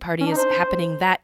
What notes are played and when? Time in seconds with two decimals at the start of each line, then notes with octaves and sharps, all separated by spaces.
0.21 C#4
0.26 D4
0.31 D#4
0.37 C5